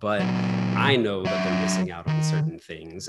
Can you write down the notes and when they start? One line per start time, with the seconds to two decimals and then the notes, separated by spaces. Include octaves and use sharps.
0.19 A#2 F#3
1.25 F#3 E5
2.07 D#3